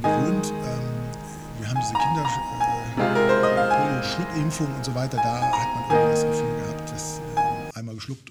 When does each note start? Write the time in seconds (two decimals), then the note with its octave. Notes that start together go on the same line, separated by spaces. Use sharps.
0.04 D#3 G#3 D#4 G#5
1.76 G#5
1.95 A#5
2.00 G#5
2.25 A#5
2.60 G#5
2.97 C3 G#3 C4 F4
3.15 A#4
3.29 C5
3.43 D#5
3.57 F5
3.71 G#5
5.18 G#5
5.42 G#5
5.53 A#5
5.90 D#3 A#3 D#4 G#5
7.37 G#5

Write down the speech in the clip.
gewöhnt. Ähm, wir haben diese Kinder... Äh, Polio-Schluckimpfung und so weiter, da hat man irgendwie das Gefühl gehabt, das ähm, einmal geschluckt